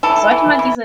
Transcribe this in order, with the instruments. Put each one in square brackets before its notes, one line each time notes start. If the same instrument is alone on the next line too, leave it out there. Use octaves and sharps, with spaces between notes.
[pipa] E3 A4
E3
E3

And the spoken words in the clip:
sollte man diese